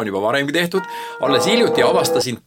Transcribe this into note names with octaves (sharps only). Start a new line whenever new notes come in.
A#4
E3 G#3 C4 G4
A#2
G2 E3
G#5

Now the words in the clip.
on juba varemgi tehtud, alles hiljuti avastasin